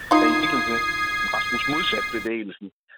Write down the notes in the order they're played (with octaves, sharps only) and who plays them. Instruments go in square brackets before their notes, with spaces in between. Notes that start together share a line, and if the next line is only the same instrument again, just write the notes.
[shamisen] D#4 F4 [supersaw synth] D#6 G#6 C7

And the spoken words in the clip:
Men i virkeligheden Rasmus Modsat-bevægelsen.